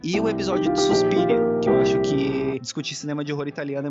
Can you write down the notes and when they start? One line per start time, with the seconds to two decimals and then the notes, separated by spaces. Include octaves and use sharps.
0.13 C2 G4
0.52 D#3 G4
0.66 F4
0.78 G4
0.91 A#1 G4
1.16 F4
1.29 A#3 A#4
1.42 G4
1.67 C2 G4